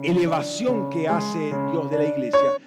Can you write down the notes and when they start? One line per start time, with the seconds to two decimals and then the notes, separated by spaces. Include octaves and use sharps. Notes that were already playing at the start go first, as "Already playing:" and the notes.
Already playing: C#3
0.27 D4
0.68 C#3
1.09 G#3
1.51 C#3
1.92 D4
2.33 C#5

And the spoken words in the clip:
elevación que hace Dios de la iglesia,